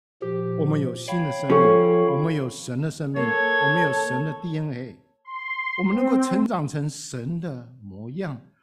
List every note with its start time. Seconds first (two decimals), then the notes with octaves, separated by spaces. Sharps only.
0.22 A#2 F3 G4
1.08 C#5 F5 G5 B5
1.50 F3 C#4 A4 C#6
3.16 A#3 A4 C#5 G#6
5.25 C6
5.91 C4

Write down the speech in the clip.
我们有新的生命，我们有神的生命，我们有神的 DNA，我们能够成长成神的模样，